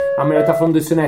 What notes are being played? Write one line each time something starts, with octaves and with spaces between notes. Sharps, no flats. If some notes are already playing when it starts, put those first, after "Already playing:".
Already playing: C#5
E5